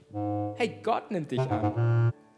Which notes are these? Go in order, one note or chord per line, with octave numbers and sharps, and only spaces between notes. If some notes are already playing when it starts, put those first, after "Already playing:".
G#2
C3
G#2
G#2
A#2